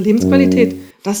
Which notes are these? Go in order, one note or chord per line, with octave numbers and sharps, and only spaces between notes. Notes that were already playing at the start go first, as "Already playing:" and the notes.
F#2